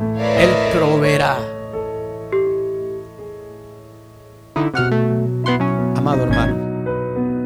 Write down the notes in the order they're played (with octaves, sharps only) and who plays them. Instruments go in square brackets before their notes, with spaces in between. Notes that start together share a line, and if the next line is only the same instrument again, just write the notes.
[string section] A#4 B4 C#5 D5 E5 F5
[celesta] G4
[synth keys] D3 D#4 E4
C3 F#5 F6
A3
B3 B4 F#5 C6
F#3 C#4
G#1 C#4 G#6